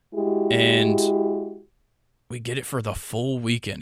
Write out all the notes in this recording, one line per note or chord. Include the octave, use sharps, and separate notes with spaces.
G#3 E4 F#4 G4